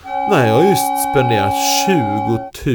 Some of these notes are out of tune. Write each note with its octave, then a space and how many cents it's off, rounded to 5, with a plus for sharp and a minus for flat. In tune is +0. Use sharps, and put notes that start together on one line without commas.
C#4 +0 G5 -40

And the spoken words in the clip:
Nej, jag har just spenderat 20